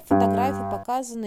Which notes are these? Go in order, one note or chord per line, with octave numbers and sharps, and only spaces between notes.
G2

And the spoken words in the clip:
фотография показана